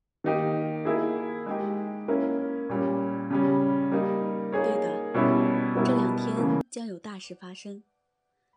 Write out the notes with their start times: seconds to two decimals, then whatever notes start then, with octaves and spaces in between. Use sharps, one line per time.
0.24 D#3 A#3 D#4 G4
0.85 A#3 E4 G#4
1.46 G#3 D#4 G4
2.08 A#3 C#4 E4 A#4
2.69 A#2 G3 C#4
3.30 C#3 G3 C#4
3.91 G3 A#3 D#4
4.52 A#3 D#4 G#4 C#5
5.14 B2 G3 C#4 E4
5.75 B2 G3 B3 E4 A#4
6.36 C#3 E3 A#3